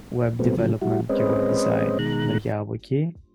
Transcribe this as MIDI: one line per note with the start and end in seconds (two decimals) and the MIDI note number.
0.39 0.56 47
0.39 0.56 54
0.39 0.56 57
0.39 0.56 59
0.39 0.56 60
0.57 0.73 46
0.57 0.73 49
0.57 0.73 53
0.57 0.73 54
0.81 1.01 55
0.81 1.01 64
0.81 1.01 66
1.09 1.98 56
1.09 1.98 60
1.09 1.98 61
1.09 1.98 71
1.09 1.98 72
1.09 1.98 75
1.99 2.38 47
1.99 2.38 51
1.99 2.38 56
1.99 2.38 82
1.99 2.38 90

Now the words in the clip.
web development και web design μεριά από εκεί.